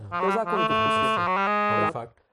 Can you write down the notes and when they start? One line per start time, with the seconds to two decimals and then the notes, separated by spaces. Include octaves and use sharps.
0.12 F3
0.20 F#3
0.29 G3
0.46 F3
0.57 A3
0.69 A3
1.17 F3
1.27 F#3
1.37 G3
1.47 G#3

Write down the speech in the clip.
no. To je zákonitost To je prostě. prostě holý fakt.